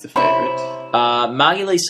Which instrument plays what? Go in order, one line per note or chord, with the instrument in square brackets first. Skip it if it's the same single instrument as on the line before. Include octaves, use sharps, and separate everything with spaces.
[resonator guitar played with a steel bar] C3 E4 [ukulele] C5 C#5 B5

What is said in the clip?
the favourite. Uh, Margulies